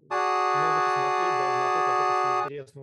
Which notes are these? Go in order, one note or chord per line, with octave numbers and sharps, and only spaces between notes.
F#4 G#4 D5 A5 D#6